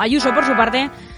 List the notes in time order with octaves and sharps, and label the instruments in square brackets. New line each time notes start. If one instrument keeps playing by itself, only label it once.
[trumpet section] G3 B3 E4 G#4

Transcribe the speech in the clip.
Ayuso, por su parte,